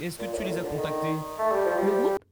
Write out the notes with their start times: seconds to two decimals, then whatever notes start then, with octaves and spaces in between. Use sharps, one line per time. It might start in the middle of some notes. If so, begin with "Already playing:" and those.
0.19 A#2
0.34 A2
0.49 A#2
0.64 D3
0.78 D#3
1.39 A3
1.52 G3
1.65 F3
1.78 G3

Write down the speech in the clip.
Est-ce que tu les as contactés? Le groupe?